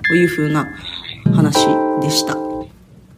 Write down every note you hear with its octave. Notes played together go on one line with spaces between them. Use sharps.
G#6 A6 C7
B2 D3 D#3 F#3 G#3 A#3
D#4 G4 A4 C5 G5 B5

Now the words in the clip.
いうふうな話でした。